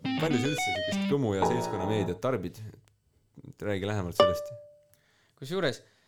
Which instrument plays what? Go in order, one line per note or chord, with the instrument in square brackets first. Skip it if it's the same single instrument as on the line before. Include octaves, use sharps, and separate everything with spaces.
[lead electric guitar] C4
D#2
B3
B4
F#5
D#5
G3
[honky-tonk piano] A#1 G4 A4 B4 G#5 A#5
[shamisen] D5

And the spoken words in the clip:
palju sa üldse sihukest kõmu ja seltskonnameediat tarbid? räägi lähemalt sellest. kusjuures